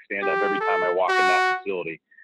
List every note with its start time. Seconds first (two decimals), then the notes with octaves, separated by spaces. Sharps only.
0.22 G4
0.61 A4
1.09 F#4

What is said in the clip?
stand up every time I walk in that facility.